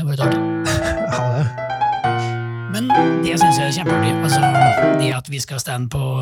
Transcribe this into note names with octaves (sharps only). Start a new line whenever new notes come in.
A2 E3 D5
D#5
E5
E5
B2 D#5
E5
G5
G#5
G5
A#2 F#5
G#5
C3 E3 G5
G#5
A2 E3
G5
F#5
F5
F#5
F5
C3 D#3 E5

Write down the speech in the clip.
Det var litt artig. Ha det. Men det syns jeg er kjempeartig. Altså, det at vi skal stande på,